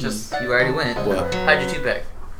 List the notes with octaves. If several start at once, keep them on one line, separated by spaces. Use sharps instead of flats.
D#4 C#5 D5 E5 F#5
D#3 D5 D#5 G5 A5
C2 G#3 B3 E4 D#5 E5
F2 G#4 B4
F#3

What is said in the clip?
Just- you already went. What? Hydra 2 pack.